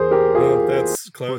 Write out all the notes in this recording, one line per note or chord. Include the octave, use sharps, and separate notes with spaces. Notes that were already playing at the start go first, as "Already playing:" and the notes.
Already playing: E2 G#4 A#4 C5
G4 A#4
F4 G#4